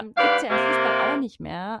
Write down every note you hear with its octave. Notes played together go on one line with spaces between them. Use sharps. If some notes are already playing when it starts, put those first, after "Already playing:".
G#2 D4 G4 B4 F5
C3 A#3